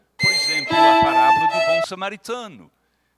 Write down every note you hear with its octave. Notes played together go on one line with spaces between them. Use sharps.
C7
E4 A5
A5
E5